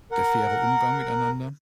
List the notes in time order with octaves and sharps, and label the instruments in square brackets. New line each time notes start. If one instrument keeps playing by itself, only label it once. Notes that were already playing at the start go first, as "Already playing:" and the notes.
[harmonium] A#4 F#5